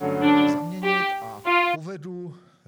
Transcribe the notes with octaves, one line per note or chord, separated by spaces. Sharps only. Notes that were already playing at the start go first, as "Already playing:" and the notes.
Already playing: G2 D3 F#3 A3 C#4
D4
G4
F4